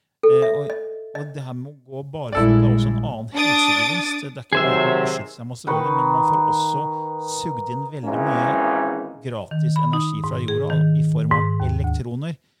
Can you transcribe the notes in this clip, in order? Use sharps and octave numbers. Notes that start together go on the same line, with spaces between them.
A4
E5
D#5
D#5
A#1 G3 G#3 E4 A4 D5
D4 D#6 A6 D7
C3 D#3 F#3 G#4 C5 E5
D#3 D#4 B4 C#6
G#1 G#2 E3 A#3 C#4
D#3
B5
D#4
G#2
G#4
D#3
G#2
D#2
D2